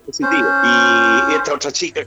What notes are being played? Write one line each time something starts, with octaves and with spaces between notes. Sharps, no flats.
C#4 C5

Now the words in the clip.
positivos. Y esta otra chica,